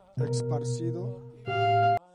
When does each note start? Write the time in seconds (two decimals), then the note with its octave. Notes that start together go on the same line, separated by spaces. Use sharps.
0.17 B2 A#4
1.47 A2 G4 F5